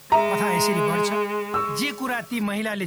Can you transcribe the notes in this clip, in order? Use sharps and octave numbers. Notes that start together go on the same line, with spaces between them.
G#3 E5 A#5
C#6 E6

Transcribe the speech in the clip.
कथा यसरी बढ्छ। जे कुरा ती महिलाले